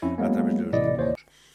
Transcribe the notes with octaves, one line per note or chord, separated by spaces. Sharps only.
F2 C#4 E4
F#3 G#3 A#3 B3
A1 A2 C3 E4 D5 D#5
D#2 C5 C#5